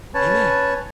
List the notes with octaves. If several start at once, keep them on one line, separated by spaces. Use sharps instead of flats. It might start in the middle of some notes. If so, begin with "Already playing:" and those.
C#4 B4 C#5 A5